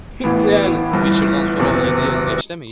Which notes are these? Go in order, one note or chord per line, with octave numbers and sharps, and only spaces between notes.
A1 A2 E3 B3
G1 G2 E3
F#1 E2 C3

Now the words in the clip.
yani. Witcher'dan sonra 7 yıl geçti mi?